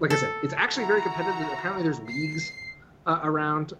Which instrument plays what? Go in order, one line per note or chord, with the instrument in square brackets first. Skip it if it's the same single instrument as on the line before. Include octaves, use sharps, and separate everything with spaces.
[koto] A4
[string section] E4 F#4 A#5
C7